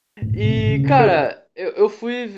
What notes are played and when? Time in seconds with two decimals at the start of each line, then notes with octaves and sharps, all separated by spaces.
0.22 A2
0.34 A2
0.45 C3
0.57 A2
0.68 C#3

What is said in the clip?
E, cara, eu, eu fui.